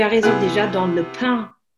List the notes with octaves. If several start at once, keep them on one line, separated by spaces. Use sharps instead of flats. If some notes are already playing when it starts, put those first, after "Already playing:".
C3 B3 E4 G#4 F#6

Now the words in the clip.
as raison déjà dans le pain.